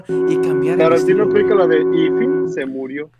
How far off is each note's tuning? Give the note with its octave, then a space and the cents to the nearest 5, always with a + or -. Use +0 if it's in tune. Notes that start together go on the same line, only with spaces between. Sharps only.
E3 +0 C#4 -10 F#4 +0